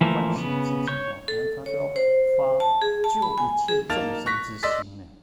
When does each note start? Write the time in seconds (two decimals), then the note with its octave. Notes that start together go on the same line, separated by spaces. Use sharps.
0.01 E3 F3 A3 A#3
0.36 C#3 B3
0.88 C#5 C#6 G6
1.28 A4
1.66 C#5
1.96 C5
2.60 A5
2.82 G#4
3.04 A5
3.22 B5
3.38 G#5
3.68 G#4
3.89 A#3 D#4 A5 F6 A6 F7
4.26 C#6 F#6 A#6 B6
4.63 D5 D#5 C6 E6 A6 B6